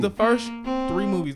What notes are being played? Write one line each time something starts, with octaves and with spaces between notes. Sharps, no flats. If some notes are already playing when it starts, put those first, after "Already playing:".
A#3
C4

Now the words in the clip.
the first three movies,